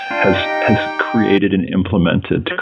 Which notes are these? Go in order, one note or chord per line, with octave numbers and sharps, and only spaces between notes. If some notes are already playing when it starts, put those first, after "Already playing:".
Already playing: G5
D4 F4
D#4 G4